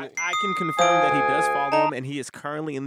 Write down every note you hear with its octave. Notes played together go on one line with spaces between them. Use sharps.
C7
D#6
F3 G#5 D#6 D7
D2
D#4 A5 A#5